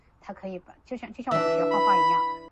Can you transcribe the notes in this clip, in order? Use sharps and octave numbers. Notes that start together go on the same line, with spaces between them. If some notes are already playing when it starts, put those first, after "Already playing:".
E3 D4 E5
B5